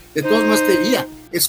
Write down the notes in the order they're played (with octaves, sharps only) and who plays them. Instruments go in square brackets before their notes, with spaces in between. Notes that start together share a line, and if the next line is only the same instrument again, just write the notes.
[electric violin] D#4 [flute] C5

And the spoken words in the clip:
de todos más te diría, es